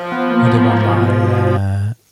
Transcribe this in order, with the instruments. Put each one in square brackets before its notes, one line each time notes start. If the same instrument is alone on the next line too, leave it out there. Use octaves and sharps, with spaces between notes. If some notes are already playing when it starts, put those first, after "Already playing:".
Already playing: [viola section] F3
[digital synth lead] B3
A#3
B3
A#3
B2
[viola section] F3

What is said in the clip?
Og det var meget øh,